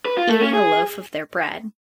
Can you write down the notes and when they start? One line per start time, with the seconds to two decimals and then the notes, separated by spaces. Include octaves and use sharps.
0.05 B4
0.17 F4
0.29 A3
0.41 C#4
0.53 G#4